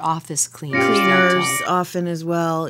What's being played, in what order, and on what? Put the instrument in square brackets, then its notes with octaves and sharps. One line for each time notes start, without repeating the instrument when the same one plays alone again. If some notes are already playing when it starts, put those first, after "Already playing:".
[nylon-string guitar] C#4 G4 [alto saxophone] F4 [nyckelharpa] D5 [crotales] A#6 C#7 D7